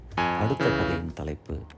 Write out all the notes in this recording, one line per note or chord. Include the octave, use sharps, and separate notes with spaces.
F2 G#5
C#3 E3